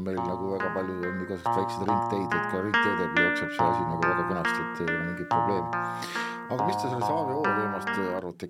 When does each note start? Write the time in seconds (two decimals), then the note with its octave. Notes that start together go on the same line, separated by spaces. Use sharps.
0.17 A#2
0.60 G#3
1.03 C4
1.46 A#2
1.88 A#2
2.32 G#3
2.74 A#3
3.17 D4
3.59 A#2
4.03 F3
4.45 A#3
4.88 D4
5.31 A#2
5.73 F3
6.16 A#3
6.59 G#2
7.01 G#2
7.44 G3
7.87 A#3